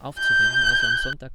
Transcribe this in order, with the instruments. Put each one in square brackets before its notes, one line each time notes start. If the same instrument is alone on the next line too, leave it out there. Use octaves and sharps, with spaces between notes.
[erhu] G6